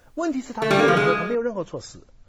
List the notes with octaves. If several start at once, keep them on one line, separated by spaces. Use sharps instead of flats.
A3
G3
A#3
F3
G#3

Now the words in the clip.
问题是，他退了以后，他没有任何措施。